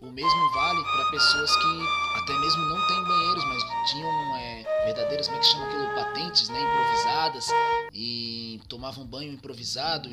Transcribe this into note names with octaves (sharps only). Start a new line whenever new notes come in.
C6
D6
D#6
F6
D#6
D6
D#6
D#6
D#6
D6
A#5
A#5
D#5
D5
A#4
G#4
A#4
A#4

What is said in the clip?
O mesmo vale para pessoas que até mesmo não têm banheiros, mas tinham é, verdadeiras, como é que chama aquilo, patentes, né, improvisadas e tomava um banho improvisado.